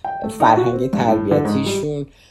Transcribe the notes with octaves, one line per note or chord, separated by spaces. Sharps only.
G5
A3
D#4
F#4
C4
G2
A2
D3
G#2
G3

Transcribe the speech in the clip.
فرهنگ تربیتیشون.